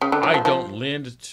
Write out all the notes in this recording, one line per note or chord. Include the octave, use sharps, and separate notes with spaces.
C#3
D3
F#3
F3
F3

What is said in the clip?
I don't lend